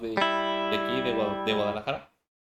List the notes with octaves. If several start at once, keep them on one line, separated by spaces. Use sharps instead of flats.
G3 E4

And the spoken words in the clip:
de, de aquí, de, de Guadalajara.